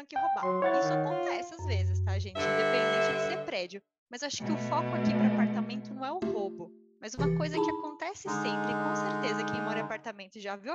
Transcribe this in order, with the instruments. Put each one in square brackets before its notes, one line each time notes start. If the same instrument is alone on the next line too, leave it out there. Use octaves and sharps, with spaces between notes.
[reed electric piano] G5
[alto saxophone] F#3 [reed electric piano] C6
[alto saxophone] E4 [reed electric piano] C#5 F#5 A6
[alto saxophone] D#3
F4
[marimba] F#2
[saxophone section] G2 D3 E5
[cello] B2 A3
[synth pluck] A3 F4 G4
A#1 C3 E3 G4 A6 C#7
D#4 E4 G#4 A5 B5
[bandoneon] D3 G#3 D#4